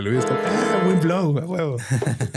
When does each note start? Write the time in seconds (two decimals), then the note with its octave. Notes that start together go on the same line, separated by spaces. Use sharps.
0.14 D3 E3 G#3 A4 A#4 F5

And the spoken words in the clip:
Y es como, ah, Wimplow, a huevo.